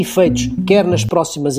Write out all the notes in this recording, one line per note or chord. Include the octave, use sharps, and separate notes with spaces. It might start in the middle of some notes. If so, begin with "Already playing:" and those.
Already playing: A#3
B1 A#2 B3
C4
F#3
G#3
A2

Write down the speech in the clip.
efeitos quer nas próximas